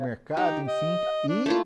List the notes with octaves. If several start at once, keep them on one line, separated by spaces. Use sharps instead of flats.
D#4 G4
D#5
D4
A3 A#3 E4 F4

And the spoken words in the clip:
mercado, enfim, e